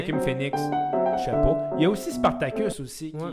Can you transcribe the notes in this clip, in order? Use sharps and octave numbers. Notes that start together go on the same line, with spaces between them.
F#3 C4
D3 G5
F#5
F#3 C4 E5
G5
F#5
D3 E5
F#3 C4
B2
A3 C4